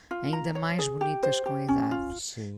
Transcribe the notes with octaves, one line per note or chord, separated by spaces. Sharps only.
F4
A#5
C#5
G#4
G4
C5
G4
C#4
F4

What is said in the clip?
ainda mais bonitas com a idade. Sim.